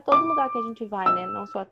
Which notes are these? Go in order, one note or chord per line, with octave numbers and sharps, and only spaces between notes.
D6
E6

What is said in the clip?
todo lugar que a gente vai, né? Não só